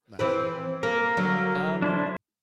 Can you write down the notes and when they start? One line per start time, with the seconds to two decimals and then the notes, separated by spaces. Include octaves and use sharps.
0.19 E3 C4 B4
0.83 A#3 A#4
1.17 D3 F#3
1.82 D4 E4 C5